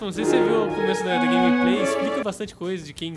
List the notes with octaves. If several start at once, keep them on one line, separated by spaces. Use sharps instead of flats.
D#3 F#3 D4 D#4 F4 G#4
A4 A#4 G#5
B3 C#5 F#5 G#5
C#4 E4 G#4 A4 C#5 D5